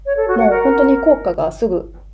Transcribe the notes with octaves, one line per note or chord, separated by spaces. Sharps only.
C#5
A4
F#4
F#5
A#4